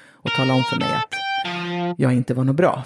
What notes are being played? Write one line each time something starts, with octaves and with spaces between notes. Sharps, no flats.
A#4
A4
G5
F3